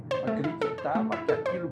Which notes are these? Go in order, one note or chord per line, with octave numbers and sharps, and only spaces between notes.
C5
A3
E4
A4
C5
A3
E4
A4
C5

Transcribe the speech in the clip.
acreditava que aquilo